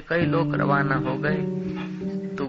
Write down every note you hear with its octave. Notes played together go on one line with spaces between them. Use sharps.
D3
G3
D#3
F#3
D#3
G3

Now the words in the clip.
कई लोग रवाना हो गए। तू